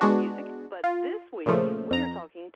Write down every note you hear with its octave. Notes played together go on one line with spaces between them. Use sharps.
G#3 B3 D4 F#4
F4
A#2 C#3 F3 A3
F2 A#5